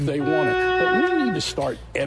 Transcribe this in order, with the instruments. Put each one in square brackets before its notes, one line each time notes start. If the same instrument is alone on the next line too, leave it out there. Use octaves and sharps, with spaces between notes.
[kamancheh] F#4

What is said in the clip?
they want it. But we need to start editing.